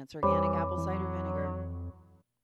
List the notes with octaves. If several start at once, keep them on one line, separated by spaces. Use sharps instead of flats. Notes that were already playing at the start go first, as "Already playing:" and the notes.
F2 E3 G3 C5 C#5 B5 D6
E3 F#3